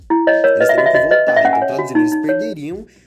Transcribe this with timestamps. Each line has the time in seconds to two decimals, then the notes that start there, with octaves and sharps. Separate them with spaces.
0.10 E4
0.27 C#5 D#5
0.44 A#4 C#5
0.60 B4 D#5
0.69 E5
0.78 F#4 D#5
0.86 E5
0.94 F#4 D#5
1.11 B4 D#5
1.28 C#4 D#5
1.36 E5
1.45 C#4 F#5
1.53 G#5
1.62 C#5
1.79 F#4
1.95 D#4
2.12 D#4
2.29 C#5